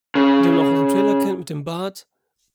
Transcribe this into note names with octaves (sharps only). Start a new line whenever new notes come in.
C#3